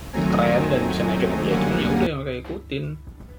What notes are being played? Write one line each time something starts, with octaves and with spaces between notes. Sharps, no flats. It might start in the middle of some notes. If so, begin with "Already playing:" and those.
F#2 D#3 F#3 A3 C4 G#5 A#5
F#2 D3 G3 A#3 F#5 G#5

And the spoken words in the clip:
keren dan bisa naikin engagement ya udah yang mereka ikutin.